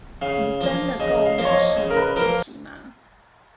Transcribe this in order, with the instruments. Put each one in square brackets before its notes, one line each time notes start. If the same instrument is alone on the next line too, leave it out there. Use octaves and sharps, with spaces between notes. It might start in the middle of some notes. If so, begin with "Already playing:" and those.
[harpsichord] C#3 [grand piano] F5
[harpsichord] F3 A#3
[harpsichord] C#3 [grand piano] D#5
[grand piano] F5
[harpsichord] F3 A#3
[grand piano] C#5
D#5
[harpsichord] C#3
[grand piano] A#4
B4
[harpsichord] F3 A#3 [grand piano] A#4